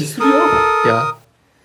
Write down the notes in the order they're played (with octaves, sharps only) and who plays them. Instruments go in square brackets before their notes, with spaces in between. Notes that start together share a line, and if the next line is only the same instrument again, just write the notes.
[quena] A4 [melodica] A#4 D#6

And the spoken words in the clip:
Siehst du die auch? Ja.